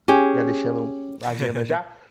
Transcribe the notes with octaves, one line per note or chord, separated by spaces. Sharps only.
C#4 G4 G#4